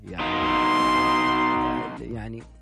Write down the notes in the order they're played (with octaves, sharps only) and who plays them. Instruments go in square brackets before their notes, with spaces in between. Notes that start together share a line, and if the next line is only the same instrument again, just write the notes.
[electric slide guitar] B2 D#4 F5 [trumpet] C6